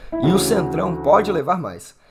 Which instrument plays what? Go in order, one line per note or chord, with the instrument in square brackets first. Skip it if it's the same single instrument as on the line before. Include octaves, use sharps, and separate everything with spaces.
[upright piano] E4
D2 C#3 E3 F#4